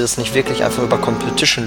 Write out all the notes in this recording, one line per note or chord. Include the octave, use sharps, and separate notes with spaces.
A2
F#3
B3 A4
A2
C3 A4
F3 G#4
A#3
C3 G4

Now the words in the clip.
das nicht wirklich einfach über Competition